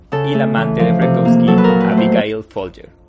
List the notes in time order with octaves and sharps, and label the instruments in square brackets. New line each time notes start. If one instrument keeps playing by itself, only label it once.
[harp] C#3 A4
A3
E3
F3
C3
A#3
F#3 A4
B4
A#2 A#4
B4
A3
C5